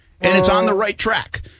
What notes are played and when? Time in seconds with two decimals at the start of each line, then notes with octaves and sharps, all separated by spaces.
0.23 F#3